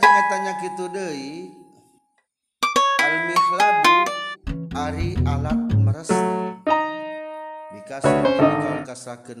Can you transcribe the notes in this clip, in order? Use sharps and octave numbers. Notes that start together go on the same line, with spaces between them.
G#5 B5
D6
C#5
E4
C#6
G#4
F4
D5
E3 C#4
F2
G2 D#3
E2 B2
A#3
G#2 F#3
F#3 A3
D#4 D#5 A#5
D2 F#4 B4 C#5 C#6
C#4 C5 C6
G#1 D3 D#4 D#5